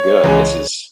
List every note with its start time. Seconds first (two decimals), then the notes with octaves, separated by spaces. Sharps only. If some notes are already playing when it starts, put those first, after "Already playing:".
Already playing: C#5
0.24 C#2 C#3 E3 G#3